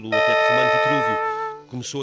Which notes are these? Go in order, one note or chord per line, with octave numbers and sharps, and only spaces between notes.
A4 D#5